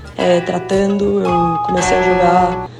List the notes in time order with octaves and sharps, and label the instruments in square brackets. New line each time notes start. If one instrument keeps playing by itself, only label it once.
[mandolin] E4 F#4 G4
C#5
G#5 C#6 D#6
[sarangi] F#3 [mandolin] D4 E4 D5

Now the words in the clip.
é, tratando. Eu comecei a jogar,